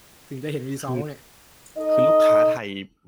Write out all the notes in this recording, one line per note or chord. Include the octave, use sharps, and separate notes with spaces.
D#4 A4 D#5